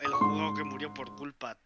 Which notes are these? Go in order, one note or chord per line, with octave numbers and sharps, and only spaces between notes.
D#6
C#6
G#2 C6